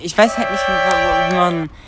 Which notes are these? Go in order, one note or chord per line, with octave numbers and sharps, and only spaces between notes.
C#5 D5 E5 G5